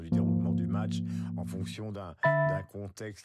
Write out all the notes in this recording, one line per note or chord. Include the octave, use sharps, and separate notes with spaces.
G#2 F3 A#3
D3 E5 B5 A6